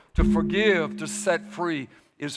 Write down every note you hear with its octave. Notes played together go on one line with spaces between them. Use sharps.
G#3 F4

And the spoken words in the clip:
to forgive, to set free is